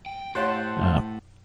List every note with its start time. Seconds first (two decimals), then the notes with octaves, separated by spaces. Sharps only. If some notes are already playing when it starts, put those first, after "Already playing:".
0.06 G5
0.35 A2 G4 C5 C#5 F5 F#5 A5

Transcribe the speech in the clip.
Uh,